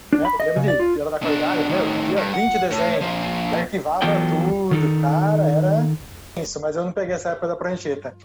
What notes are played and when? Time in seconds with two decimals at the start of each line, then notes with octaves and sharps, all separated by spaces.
0.13 D4
0.25 B5
0.40 D#5
0.56 C#3
0.68 D5
0.80 F4
1.22 B2 D4
1.69 A2 D#3
2.16 G2
2.34 F#5
2.70 A2
3.01 A#2 F3
4.02 E3 F#3 B3 F4 A4 G5
4.71 D#3 D#4 A4